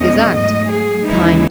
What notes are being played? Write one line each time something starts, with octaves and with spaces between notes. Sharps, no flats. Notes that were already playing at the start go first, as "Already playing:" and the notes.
Already playing: E2 B2 G#3 C#4 D#5
G#2 F#3 A3 D#5
G#4
D#2 C#3 E3 G#3 D#4 E4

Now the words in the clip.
gesagt, kein